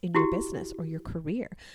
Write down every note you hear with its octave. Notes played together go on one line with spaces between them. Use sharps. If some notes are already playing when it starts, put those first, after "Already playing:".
E4 F#4 G4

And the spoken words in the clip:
in your business or your career?